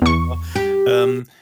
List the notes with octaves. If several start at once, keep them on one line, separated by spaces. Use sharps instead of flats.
E2 C#6
G4